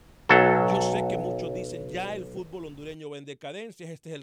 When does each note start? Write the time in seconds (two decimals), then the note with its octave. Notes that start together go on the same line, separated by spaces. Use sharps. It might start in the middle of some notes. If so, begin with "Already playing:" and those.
0.29 B1 F#3 A4